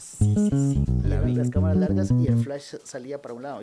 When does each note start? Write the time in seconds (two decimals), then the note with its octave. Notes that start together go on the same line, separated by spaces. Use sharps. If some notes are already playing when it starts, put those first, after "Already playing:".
0.21 G#2
0.36 G#3
0.52 C#3
0.75 C#2
0.88 B1
1.04 F#1
1.24 B2
1.56 F#2
1.75 F#3
1.89 G2
2.10 B2
2.28 A#2